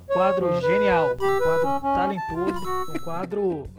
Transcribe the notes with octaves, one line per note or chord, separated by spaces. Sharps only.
C#5
F3
B4
G4
B4
C#4
C#4
A5
F4
F#4